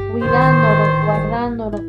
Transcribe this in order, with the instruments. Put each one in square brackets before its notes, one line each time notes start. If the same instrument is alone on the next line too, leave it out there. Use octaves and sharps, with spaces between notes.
[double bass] D#3 [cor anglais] C5